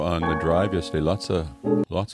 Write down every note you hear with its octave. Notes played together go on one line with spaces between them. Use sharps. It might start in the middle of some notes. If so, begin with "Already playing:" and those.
A#3 C#4 G#5 C#6 G#6
B2 G#3 C#4 D4 G#4 A4